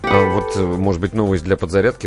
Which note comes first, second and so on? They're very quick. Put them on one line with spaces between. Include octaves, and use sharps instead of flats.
G4 F#5 B4 A4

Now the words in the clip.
А, Вот, э, может быть, новость для подзарядки.